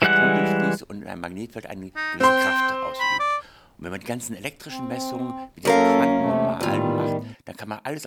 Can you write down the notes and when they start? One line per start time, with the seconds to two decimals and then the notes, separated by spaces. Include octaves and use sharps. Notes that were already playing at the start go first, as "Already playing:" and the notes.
0.02 E3 G3 G#3 F#5 F#6
1.96 D#4
2.20 C4 G5 C6
3.00 B5
3.19 D5
4.69 C4
5.65 F#2 A#3 C#4 A4 A#4 F5
6.19 C3 A3
6.61 A2 D#3 E3 G3 B3 F4